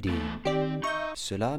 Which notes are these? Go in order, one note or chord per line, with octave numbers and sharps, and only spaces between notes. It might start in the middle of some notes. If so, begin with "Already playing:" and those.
E3 A3 B3 A4
D#3 C4 G4 D5
D#4 D#5 E5 C#6 G6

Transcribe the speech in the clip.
dit Cela